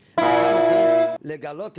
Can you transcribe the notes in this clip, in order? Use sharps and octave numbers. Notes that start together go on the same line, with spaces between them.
A#2 E4